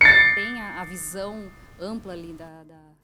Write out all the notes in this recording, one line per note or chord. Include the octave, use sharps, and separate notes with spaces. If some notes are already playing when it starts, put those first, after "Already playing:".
A6 C7 C#7